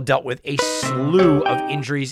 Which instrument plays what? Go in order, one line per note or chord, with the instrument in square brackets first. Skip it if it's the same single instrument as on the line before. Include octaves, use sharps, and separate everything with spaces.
[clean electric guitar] D#4 B4
[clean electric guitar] C3 [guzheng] C4 E5
[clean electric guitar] C#2 C#5 [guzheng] G4 E5
[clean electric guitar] D#4 G5